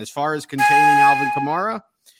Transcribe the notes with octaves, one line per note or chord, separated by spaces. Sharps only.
G#5